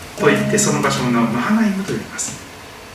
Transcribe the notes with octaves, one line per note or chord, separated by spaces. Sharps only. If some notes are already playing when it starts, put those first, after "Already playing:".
C#2 G#3 A3 G#4 D#5